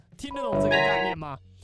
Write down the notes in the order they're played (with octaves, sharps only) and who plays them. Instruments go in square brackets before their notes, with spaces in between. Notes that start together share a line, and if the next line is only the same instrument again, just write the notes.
[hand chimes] C#5 B5
[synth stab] G1 [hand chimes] C#5 E5
[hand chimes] A#4 F#5 C6 [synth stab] G#5 A#5 B6
[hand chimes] E4 C#7